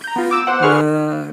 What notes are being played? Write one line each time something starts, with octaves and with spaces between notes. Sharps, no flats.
A#5 G6
B3 F4
D6 E6 E7
C5 F#5
G#4 B4 C6 C#6 F6